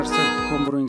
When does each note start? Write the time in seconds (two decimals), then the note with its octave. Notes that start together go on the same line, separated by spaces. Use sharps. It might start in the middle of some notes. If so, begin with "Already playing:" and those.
Already playing: F#3 B3 D#4 A#4
0.12 G#4